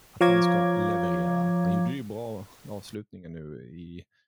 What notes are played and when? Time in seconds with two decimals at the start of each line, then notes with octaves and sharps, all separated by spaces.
0.21 F3 C#5 F5 A#5 D6 G#6